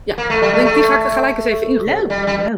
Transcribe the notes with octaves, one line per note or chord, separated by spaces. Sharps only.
A#3
A3
G3
A3
A3
G3
G3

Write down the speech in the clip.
Ik denk, die ga ik er gelijk eens even ingooien. leuk.